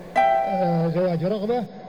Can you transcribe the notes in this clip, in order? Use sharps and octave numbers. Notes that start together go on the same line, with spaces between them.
E5 G5